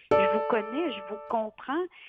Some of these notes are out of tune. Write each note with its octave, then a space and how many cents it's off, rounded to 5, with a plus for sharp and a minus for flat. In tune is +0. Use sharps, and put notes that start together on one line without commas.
A4 +0 D5 +0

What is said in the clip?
je, vous connais, je vous comprends,